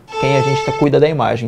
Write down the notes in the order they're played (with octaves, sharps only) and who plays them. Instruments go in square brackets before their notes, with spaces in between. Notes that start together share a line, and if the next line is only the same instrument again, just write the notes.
[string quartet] A4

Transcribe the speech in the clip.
quem a gente tá, cuida da imagem.